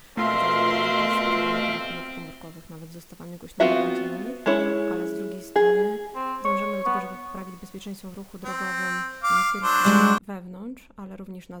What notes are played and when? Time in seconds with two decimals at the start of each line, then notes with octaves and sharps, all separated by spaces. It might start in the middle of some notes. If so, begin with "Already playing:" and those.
0.17 B2 A3 C4 F4 A#4 E5 F5 C6
3.60 B3 C4 F4 F#4 E5
4.46 G#3 C#4 E4 C#5
5.56 G#4
6.15 C4
6.45 C#5
6.86 B3
8.45 C4
9.23 F5 D6
9.63 F#3 D4 C5
9.85 G3 G#3 B3